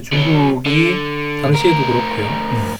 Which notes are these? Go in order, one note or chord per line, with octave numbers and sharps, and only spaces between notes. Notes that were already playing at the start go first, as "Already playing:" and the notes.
B2 F#3
D3
D2 A#4